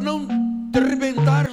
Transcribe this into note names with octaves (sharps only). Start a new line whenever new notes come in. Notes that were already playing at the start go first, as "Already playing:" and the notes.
Already playing: G3
A#3
C4
D3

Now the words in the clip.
não te arrebentares